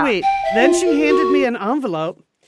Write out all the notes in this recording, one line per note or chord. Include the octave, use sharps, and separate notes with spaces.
G5
E5
F4
A#4
F#4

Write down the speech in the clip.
sweet. Then she handed me an envelope